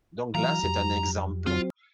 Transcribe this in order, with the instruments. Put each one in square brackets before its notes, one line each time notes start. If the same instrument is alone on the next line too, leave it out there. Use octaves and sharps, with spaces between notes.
[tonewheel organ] E3 F5 [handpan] F#3 [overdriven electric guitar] A#5
[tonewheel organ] F2 [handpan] G4
[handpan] F#3 C4 [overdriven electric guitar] F4